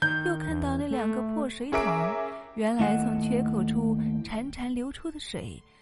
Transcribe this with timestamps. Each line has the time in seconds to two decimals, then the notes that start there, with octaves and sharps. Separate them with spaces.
0.02 D#3 G6
0.48 E2
0.91 A3
1.72 C#4 G#4 A#4 E5 D6 D7
2.80 D#2 A3 E4 D#5 F#5